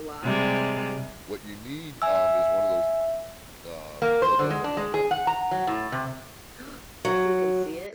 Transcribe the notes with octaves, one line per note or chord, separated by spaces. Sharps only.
C3 G3 G#3
E5 G#5 E6
A#3
C5
D3
G#3
D4
G#3
G#4
F#5
A#5
F#3
A2
C3
F#3